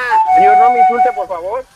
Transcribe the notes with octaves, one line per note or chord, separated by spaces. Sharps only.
A5
F#5